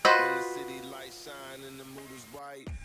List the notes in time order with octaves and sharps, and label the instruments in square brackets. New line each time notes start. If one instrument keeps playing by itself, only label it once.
[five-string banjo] F4 F#4 B4 C5 D#5